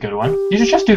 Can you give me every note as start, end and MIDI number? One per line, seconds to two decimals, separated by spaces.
0.23 0.55 67
0.57 0.84 67